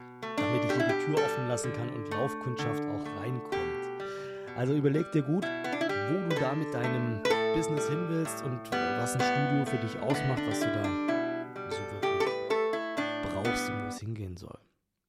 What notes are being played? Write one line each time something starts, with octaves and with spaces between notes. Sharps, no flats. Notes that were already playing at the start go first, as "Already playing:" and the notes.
Already playing: B2
A3
D4
B2 G4
E4
G4
G3 A4
D3
A3
D3
A3
B2 G4
G3
B2
G3
B2 E4
B3
D4
E4
G3 G4
B4
D3 A4
A3
B4
A2 A4
G3
A2
G3 B3
A2 B3
A3 B3
D4
D3 B3
D4
G4
G3 E4
D4
B2 E4
G3
A4
A2 G4
A4
B4
A3 A4
E4
A2 D4
G3 B3